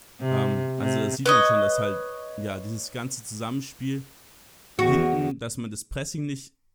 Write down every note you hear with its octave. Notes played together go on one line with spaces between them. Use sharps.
C3
C3
B4 C#5 D#5
E2 F#4